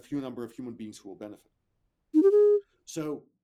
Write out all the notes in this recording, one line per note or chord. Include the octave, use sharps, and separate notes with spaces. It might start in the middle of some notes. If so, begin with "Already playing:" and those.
D#4
G4
G#4